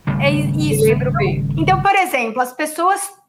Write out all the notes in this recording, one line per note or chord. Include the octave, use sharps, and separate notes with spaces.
G#1 C#3 G3 A3